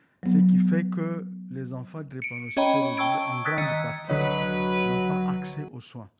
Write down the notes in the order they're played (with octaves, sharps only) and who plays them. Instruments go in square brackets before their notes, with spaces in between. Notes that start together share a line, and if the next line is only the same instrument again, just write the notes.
[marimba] F#3 B3
[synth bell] C#7 D7
C#4 C#5 D#5 G5 A#5 B5
G5 A5 C#6 E6 G#6 D7
D#6 E6 F#6 G#6 A6 B6
D#3 D#5 C#7
[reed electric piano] C2 D3 D#5 [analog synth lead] F#3 [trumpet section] B4